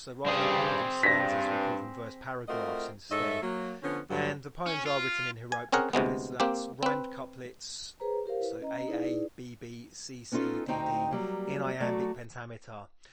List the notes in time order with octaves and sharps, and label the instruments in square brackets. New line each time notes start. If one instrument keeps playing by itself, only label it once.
[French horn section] G2 C#3 G3 [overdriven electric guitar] C4 G#4
[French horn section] G2 [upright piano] A#6 B6
[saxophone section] A3 C4 F4 F#4 A#4 D#5
G#2 A4 C#5 D#5 E5
F#3 A#3
D3 F3 B3 C#4
G2 D3 F#3
[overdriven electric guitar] C#4
F4
[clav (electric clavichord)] G#5
C4 C#4 G#4 A#4 F#5
D2 C3 G#3 B3
A#3 C4 G4
C4 B4
[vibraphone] G#4 B4 C5 A#5
G4 A#4 C5 F5
E4 B4
C#4 D#5 A#5
D#4 E4 G#4 B4 D5
[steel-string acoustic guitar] B3 C#4 D#4 F4 A4
D2 C4 D#4 G5 A#5
F#3 G3 A#3
F#3 A3 F#4 D5